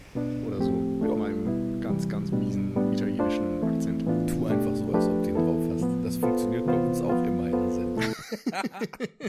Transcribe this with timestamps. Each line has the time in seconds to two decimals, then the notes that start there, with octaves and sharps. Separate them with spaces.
0.15 B2 B3 D4
0.58 A2 F3 A3 C4 G4
1.01 A3 D4 F4 A4
1.46 B2 G3 B3 E4
1.89 C3 E3 G3
2.32 B2 G3 D4
2.75 A2 G3 B3 D4 G4
3.19 A3 D4 F4 C5
3.62 E3 A3 C4 E4
4.06 A2 E3 B3 D4 F4
4.49 B2 A3 D4 G4
4.93 F3 A3 D4 G4 B4
5.35 E3 B3 E4 A4
5.79 A2 F3 B3
6.23 B3 F4 A4 C5
6.66 C3 E3 B3 F4 C5
7.10 F3 B3 F4
7.53 B3 F4 A4 C5
7.97 B2 A3 E4 A4